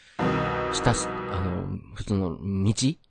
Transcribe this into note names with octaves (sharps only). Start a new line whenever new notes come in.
C2 F2 B2 D#3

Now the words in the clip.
下、あの、普通の道